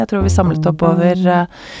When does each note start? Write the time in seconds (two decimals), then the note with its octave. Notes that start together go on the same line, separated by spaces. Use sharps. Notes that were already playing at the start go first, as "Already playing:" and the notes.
0.21 F2
0.46 D#3
0.83 F#3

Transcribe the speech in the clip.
Jeg tror vi samlet opp over eh,